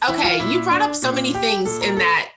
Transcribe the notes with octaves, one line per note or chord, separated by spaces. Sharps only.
E3 E4
F4
A#2 E4
D4
A#2
G4
A#2 A4
A#4
A4